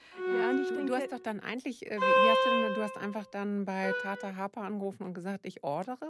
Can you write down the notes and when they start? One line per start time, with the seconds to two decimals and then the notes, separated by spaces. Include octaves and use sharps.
0.14 F#4
1.99 C5
3.83 B4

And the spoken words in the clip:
ja. ja und ich du, denke. Du hast doch dann eigentlich, äh, wie, wie, hast du denn, du hast einfach dann bei Tata Harper angerufen und gesagt, ich ordere?